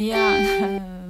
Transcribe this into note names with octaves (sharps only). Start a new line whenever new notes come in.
G4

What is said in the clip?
Jā,